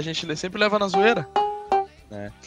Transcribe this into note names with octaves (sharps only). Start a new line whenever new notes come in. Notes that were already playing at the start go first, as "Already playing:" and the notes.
G4
G#4
G4